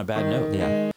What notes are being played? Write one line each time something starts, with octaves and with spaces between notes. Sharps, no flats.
D#3
G#3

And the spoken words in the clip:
a bad note. Yeah.